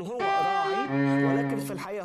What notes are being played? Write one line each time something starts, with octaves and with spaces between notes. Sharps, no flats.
G4
C#3